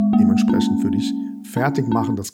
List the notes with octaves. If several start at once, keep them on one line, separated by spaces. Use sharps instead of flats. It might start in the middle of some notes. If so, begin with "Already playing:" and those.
Already playing: G#3
A#3
C#4
C#4
C#4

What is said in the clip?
dementsprechend für dich fertig machen. Das